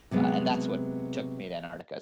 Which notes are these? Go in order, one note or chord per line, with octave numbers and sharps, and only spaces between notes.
C3 F#3 G#3 B3